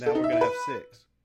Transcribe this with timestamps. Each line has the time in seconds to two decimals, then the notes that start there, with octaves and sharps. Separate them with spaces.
0.06 A4
0.15 D#4
0.24 E5
0.33 E4
0.41 B4